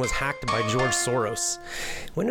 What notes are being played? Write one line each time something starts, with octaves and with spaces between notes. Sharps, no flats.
C5
D#5 C#6 D6
F4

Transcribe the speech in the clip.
was hacked by George Soros. When